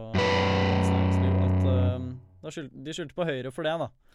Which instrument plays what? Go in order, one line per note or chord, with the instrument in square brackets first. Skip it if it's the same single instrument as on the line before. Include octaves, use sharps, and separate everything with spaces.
[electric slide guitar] F#2 B4